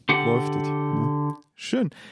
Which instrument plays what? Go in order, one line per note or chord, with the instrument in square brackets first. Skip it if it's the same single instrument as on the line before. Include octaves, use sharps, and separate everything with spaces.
[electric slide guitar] D3 G4 F#5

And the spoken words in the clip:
läuft es. Ne? schön.